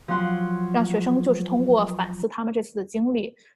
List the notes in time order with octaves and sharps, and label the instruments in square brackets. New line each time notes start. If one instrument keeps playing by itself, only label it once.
[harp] F3 F#3 C#4 F#5 C6